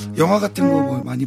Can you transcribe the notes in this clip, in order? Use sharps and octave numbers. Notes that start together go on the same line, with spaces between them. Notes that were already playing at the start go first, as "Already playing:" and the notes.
Already playing: G#2
C#4